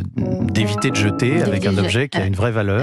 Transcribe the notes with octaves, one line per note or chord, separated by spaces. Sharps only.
F#3
C2
G#3
E6
A1
D3
A#2
C#4
G2
G#4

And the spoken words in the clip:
d'éviter de, jeter avec un objet qui a euh, une vraie valeur.